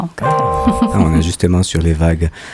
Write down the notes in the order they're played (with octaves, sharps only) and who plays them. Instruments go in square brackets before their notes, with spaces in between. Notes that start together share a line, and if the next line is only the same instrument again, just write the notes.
[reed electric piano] A#4 C5 D5 [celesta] G5 C6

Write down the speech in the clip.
En ah. ah, on est justement sur les vagues